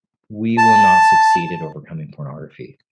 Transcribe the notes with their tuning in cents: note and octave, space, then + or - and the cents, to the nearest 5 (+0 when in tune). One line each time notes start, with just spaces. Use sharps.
A5 +0